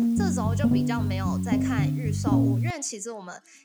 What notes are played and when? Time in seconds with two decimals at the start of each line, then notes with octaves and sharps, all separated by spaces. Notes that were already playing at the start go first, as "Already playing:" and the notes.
Already playing: A#3
0.17 F#2
0.45 G1
0.64 A#3
0.71 D3 B3
0.98 G1
1.25 F#2
1.51 G1 C4
1.78 D3
2.05 G1
2.27 D4
2.31 A#2 C#4